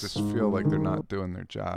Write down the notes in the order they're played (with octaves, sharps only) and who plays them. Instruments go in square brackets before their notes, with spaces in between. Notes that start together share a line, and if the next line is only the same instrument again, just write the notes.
[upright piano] G#2
G#3
D#3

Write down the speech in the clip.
they just feel like they're not doing their job.